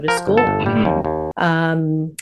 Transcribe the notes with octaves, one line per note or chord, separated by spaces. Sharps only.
F3 A#4
G1
A4
G1
G3
D#2
D#2